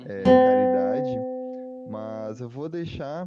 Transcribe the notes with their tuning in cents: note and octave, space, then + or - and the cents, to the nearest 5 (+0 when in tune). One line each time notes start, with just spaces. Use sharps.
C4 -40